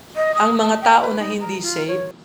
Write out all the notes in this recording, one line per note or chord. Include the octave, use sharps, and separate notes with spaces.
D#5
D#6
A5
G5
B4
D#4
A#5
F4
C#5